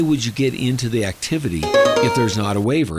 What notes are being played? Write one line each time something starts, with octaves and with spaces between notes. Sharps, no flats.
G#4
C#5
D#5
A#4